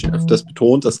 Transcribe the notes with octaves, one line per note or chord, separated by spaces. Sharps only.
E3